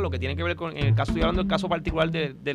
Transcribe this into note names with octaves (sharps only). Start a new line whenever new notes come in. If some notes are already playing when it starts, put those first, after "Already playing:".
Already playing: F2
A2
A3
A3
G3
E3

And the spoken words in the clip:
Lo que tiene que ver con, en el caso, estoy hablando del caso particular de,